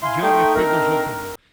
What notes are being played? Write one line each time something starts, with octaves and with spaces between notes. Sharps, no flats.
E4 F5 G#5 C6
A3 D#4 G5
D#3 C4 D4 A#4